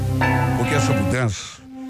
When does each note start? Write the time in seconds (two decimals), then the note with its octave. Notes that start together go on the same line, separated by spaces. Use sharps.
0.21 B3 E4 A5 A#5
0.65 A1 C4 C#4